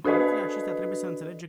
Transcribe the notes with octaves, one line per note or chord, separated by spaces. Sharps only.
D4 F#4 A4 B4 D5 D#5